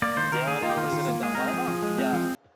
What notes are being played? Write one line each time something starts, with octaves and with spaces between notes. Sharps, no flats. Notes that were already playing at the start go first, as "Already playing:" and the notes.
A#3 D5
D#3 C5
D#3 A#4
A#3 G#4
A#3 F4
G4
D#3 F4
D#3
A#3
G#3 G#4
C4 A#4
G#4
F3
F3
G#3
C4
F3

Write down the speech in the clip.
Georālijas. Tas ir ar tām laivām. Jā,